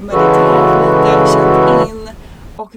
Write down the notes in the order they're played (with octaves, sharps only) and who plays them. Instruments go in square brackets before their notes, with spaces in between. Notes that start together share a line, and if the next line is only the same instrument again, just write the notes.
[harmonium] C#3 E3 G#3 F#4 A4 B4